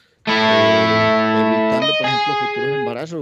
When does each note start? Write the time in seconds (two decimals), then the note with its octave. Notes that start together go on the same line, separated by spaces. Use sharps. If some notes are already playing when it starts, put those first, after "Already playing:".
0.28 A3 E4
1.82 D#5
2.04 G#4 G#5